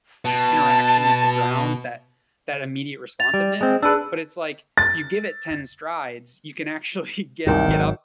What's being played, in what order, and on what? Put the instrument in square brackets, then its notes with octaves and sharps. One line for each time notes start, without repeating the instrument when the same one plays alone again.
[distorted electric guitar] B2 [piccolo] A5
[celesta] A6 F7
[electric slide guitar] G3
G#3 C4
[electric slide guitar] D4 B4 [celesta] G#4 A5 E6
[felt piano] A6
[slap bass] C2 F#2 A#2 [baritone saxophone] D#3
[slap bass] G#1 D3 F#3